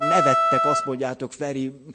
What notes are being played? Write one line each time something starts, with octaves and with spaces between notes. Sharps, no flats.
E5